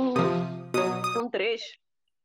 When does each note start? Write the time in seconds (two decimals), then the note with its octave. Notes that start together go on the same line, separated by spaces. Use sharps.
0.16 C3 F3 D#6
0.74 B2 F#3 D#6
1.04 D#6